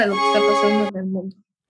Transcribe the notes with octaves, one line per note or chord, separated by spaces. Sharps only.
C#4 G#4 C#6